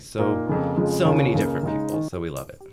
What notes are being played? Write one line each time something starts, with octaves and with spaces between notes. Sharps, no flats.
A#2 A#3 D#4
F2 C#3 A#3
F2 C#3 F3 G#3
D#2 C#3 A#3 C#4 F4
C#2 C#3 A#3
C#3 G#3 D#4
D#3